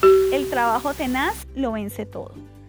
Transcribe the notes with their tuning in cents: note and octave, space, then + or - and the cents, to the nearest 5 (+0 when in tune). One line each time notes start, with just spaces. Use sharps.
G4 -40